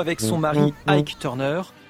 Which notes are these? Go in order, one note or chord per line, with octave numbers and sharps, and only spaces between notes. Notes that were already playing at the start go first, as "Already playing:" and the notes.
A2
D3
D3